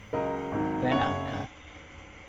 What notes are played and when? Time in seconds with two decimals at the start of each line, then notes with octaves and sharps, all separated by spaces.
0.13 C#2 C#3 F#3 A#4 D#5
0.52 G#1 G#2 D#3 F#3
0.91 F#1 F#2 C#3 C#5 F#5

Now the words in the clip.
แคว้นอังคะ